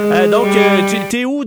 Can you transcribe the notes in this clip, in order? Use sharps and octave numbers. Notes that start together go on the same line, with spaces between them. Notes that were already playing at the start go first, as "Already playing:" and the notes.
Already playing: G#3
G3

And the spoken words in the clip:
donc, tu es où?